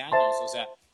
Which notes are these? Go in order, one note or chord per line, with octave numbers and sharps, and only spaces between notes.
C5 E5 A5 C6